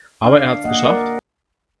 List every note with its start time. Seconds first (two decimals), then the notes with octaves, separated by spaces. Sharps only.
0.24 D4 D5 F5
0.64 A#3 D#5 F#5
0.85 A#4 D5